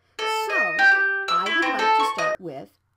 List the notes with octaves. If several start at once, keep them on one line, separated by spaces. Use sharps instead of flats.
A4
D#5
G4
G4
E6
E4
C4
A4
C#6
D#5